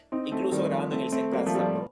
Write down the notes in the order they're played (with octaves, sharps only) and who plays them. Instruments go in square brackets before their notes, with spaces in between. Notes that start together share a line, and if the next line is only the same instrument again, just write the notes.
[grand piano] C4 D#4
A3 C4
D#3 G3
F3
A3 C4
A3 C4
G3 A#3
F3 A3
G3
F3 A3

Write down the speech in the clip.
incluso grabando en el Zencaster, ¿no?